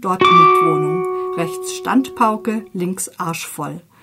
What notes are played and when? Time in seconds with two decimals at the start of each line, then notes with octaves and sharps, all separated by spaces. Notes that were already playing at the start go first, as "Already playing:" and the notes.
0.21 F#4 D6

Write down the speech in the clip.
dort Mietwohnung, rechts Standpauke, links Arschvoll.